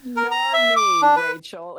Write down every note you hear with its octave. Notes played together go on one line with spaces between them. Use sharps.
A#4
A#5
E5
D6
D4
B4